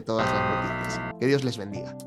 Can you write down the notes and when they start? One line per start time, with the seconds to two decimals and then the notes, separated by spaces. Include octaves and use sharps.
0.19 B1 G4 C5 D#6
0.68 E5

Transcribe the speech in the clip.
todas las noticias. Que Dios les bendiga.